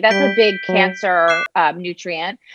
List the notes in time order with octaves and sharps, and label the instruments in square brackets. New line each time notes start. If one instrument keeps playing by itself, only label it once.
[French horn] G3 [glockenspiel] G6 B6 D7 G7
[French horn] F#3
[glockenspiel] D6 F#6 C7 E7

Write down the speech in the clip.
That's a big cancer um, nutrient.